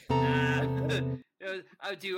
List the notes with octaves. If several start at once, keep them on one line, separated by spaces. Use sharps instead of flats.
E2 C3 B3 A4 A#5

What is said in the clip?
nah, was, I do.